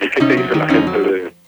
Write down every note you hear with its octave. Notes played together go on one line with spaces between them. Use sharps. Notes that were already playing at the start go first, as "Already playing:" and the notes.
C3 C#4 D#4
F#3
D#3
F2 C#4 D#4
F#3